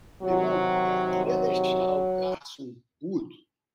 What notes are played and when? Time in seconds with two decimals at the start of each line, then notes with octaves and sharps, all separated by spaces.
0.23 C3 D#3 F#3
1.25 F#3